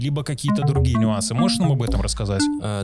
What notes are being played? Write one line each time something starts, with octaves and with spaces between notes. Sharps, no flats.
G#3
D3
E2
A3
A#3
C#3
A1
D4